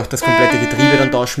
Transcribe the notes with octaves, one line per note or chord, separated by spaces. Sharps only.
E4
D4
D4